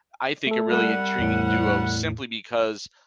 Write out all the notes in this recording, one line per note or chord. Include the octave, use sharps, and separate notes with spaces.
A3 A4
C2 G3 F#5
E2 A2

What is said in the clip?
I think, a really intriguing duo simply because